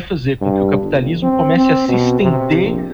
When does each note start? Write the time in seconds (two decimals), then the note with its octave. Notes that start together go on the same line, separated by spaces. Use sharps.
0.41 G2
0.81 G1
1.22 C4
1.57 C4
1.88 B2
2.21 C3
2.62 A#1